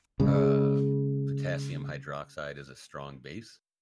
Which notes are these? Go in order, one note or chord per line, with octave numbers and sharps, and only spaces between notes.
C#3 G#3